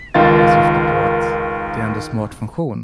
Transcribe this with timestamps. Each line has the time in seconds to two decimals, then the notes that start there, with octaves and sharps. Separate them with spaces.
0.14 C#2 D#3 F4 F5 A6